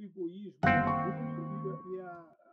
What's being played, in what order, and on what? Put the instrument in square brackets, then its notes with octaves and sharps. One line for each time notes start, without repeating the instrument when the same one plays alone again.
[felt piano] G1 F5 [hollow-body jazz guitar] D#2 [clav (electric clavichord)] C4 F#5
[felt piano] C#6